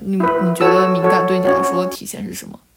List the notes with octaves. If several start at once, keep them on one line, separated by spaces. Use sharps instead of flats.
E4 B4
F#4 A4 C#5 E6
F#4 A4 C#5
C#4 F#4 C#5